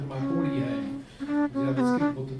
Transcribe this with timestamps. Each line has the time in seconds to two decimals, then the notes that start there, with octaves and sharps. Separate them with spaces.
0.19 C#4
1.20 C#4
1.26 D4
1.54 C#4
1.76 C#4
1.80 B3
1.99 D4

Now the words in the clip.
doma nějakou líheň, protože já vždycky